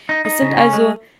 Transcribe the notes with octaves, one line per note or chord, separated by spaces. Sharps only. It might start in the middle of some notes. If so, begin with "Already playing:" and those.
D#4
D#4
C#3
C#4
G#3